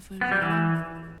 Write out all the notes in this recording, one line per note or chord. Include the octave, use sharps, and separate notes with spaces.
B3
G3
E3